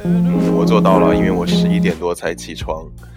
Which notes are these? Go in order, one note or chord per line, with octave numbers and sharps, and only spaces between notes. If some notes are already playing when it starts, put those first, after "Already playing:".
F3
G#3 C4 D#4 G#4
F3
G#3 C4 D#4 G#4
F2
F3 G#3